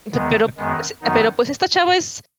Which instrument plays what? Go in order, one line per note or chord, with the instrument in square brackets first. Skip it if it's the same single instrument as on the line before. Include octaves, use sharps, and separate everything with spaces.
[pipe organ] E2 D#3 G#3 B3
F#2 D#3 G#3 B3
F#2 D#3 F#3 B3 D#4